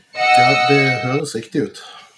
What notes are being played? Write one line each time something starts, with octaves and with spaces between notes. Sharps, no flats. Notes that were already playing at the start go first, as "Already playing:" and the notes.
D#5 F#5 E6 C#7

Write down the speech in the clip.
Ja, det høres riktig ut.